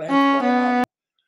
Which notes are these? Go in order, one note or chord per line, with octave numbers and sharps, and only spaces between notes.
C#4
B3